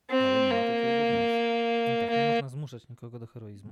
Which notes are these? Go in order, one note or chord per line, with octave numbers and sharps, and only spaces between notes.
C4
A#3
A#3